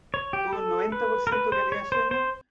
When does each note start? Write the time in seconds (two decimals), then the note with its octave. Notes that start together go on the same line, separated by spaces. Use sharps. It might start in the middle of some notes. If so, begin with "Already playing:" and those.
0.14 C#5
0.33 G4
0.53 A4
0.92 B4
1.27 A#4
1.32 B4
1.52 C5
1.72 C#5
1.92 C5
2.11 C5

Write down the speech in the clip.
Tuve un 90% de calidad de sueño,